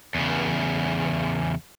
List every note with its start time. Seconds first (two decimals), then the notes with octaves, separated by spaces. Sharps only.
0.15 E2 C#3